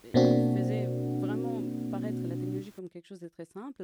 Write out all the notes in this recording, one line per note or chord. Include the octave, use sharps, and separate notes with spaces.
B2 A#3 C4 D4 F#4